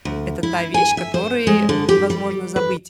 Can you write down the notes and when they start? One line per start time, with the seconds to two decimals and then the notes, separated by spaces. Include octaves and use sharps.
0.05 D2
0.43 E4
0.74 G#5
0.97 E5
1.14 C5
1.47 G#3
1.69 D3
1.89 G4
2.10 G3
2.56 B4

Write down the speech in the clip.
Это та вещь, которую невозможно забыть.